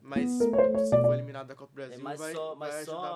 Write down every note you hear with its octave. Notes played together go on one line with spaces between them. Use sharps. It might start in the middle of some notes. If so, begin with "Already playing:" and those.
B3
A3 A#4
C#5
C5
A3
C#5
B2 D5
D5